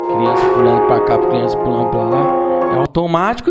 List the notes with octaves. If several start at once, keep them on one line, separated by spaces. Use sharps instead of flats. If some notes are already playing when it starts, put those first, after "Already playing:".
Already playing: G#3 F4 A#4 C5
F3
F3 F#4
G#3 F#4
G#3 G#4
D#4
D#4
F3
F3
G#3
F4
F3
F3
C4 C#5
F3
C4
F4 C#5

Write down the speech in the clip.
criança pulando pra cá, criança pulando pra lá, é automático,